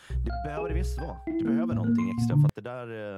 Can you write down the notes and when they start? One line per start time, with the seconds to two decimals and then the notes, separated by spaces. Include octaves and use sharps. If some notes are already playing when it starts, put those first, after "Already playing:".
0.10 B1
0.30 F5
0.57 G#4
0.70 B1
0.99 G5
1.27 E4
1.45 A#3
1.72 A2
1.84 A#3
1.98 C6
2.18 A#2
2.32 D3